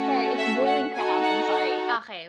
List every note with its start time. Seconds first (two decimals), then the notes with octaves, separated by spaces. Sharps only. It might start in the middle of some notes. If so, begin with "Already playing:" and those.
Already playing: A3 C#4 F#4 A4
0.39 E5
0.67 F#5
0.95 D#4 F#4 A4 G#5
1.24 F#5
1.52 F#5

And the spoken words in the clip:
Sorry, it's boiling crab. I'm sorry. Okay.